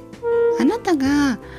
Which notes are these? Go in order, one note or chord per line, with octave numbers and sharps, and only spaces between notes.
A#4